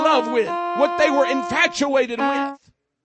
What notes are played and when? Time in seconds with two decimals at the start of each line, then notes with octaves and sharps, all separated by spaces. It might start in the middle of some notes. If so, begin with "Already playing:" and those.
Already playing: D#4
0.47 F4
2.18 C#4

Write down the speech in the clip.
love with, what they were infatuated with.